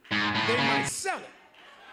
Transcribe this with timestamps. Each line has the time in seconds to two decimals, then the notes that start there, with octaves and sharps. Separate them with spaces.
0.11 G#2
0.35 A2
0.59 C#3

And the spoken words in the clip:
they might sell it.